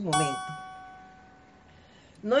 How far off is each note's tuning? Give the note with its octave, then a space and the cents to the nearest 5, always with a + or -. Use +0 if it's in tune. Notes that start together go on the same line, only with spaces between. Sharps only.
F#5 +20 C#6 +30